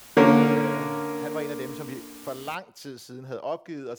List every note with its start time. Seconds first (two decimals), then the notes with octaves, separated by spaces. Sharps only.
0.17 D3 A#3 C#4 A#4